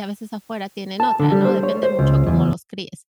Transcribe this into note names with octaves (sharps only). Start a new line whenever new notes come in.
A5
D3
G3
C5
C#5
C5
C#2
E2